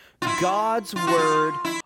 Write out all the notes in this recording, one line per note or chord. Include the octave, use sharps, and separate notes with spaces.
F4
E4
F4
F#4
F4
E4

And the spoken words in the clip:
God's word